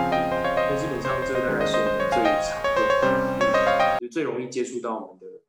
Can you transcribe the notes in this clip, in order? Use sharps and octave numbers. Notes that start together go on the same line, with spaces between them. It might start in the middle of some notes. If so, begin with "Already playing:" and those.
Already playing: C#3 F3 C4 F5 G#5
D#5 G5
C5 D#5
C#5 F5
C5 D#5
C5
C#5
C5
C5 D#5
D#3 G#3 C#4
C5 D#5
C5 D#5
C5
C#5
F5 G#5
D#5 G5
C#5
C5
C#5
C3 G3 C#4 C5
C#5
C5 D#5
C#5 F5
D#5 G5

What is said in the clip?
嗯，所以基本上这大概是我们最常用的入门，就最容易接触到我们的